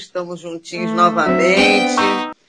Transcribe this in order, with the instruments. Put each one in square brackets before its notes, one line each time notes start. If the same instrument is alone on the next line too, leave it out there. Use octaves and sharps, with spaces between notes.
[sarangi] A3
[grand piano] F#3 C4 [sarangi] E5
[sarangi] B3 [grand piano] C4 D4 [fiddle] G5
[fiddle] D#4 [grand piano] C#6 E6 G6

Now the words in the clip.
Estamos juntinhos novamente.